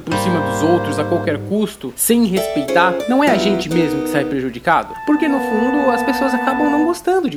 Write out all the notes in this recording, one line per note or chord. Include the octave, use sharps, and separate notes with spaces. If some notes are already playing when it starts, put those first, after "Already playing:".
G#2 G3 A#3 C5
A4 D5 E5 G5
C#4 F4 G#4 C5
D5
F#3 B3 E4 F4 G4
B3 D#4 A#4
A5
A#3 B3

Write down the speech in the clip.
por cima dos outros a qualquer custo, sem respeitar, não é a gente mesmo que sai prejudicado? Porque no fundo as pessoas acabam não gostando de